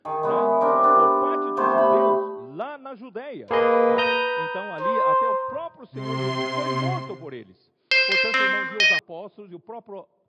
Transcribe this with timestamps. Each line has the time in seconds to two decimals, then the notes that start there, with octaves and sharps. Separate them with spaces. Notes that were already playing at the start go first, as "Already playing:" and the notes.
0.05 D#3 G#4
0.23 G#3 B3 C#4 E4
0.61 C4 D4 G4 A#4
0.84 B3 D4
1.57 C3 A3 B3 C5
1.78 B5
3.51 A#3 G#4 B4 D#5
3.98 A#5 D#6 G6
4.80 C5
5.91 C3 C6
7.91 C5
8.12 C5
8.34 C4
8.80 D#5